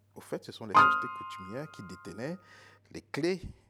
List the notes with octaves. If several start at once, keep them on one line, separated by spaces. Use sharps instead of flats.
C6 D#6 F6